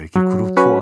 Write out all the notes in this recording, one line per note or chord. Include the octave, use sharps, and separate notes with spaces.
F#3
C#4 F#4 B4